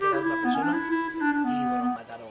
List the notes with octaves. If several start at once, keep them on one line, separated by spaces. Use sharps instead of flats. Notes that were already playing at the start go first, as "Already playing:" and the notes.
G4
E4
E4
B3
C#4
D4
E4
E4
E4
D4
D4
B3
B3